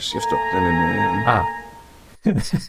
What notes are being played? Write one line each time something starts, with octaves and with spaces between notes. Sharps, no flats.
A3 A#3 G#5 A#5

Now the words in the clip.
Γι' αυτό δεν είναι. Α.